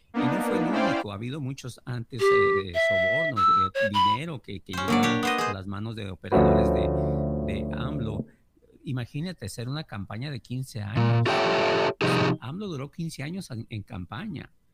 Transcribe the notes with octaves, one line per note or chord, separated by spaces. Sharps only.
A#3 B3 D4 D#4
C#4 E4 C5 D5 F5 G5
G4
E5
E6
C#5
B5
C#4 C5
D3 F#3 A#3 D5
D4 G4 C#5
B3 C5 D#5
G#4 C5
D2 F3 A3 C#4 F#4 B4
A#2
F4 G4 A4 C#5 E5 G5
C3 F3 D#4 G4 G#4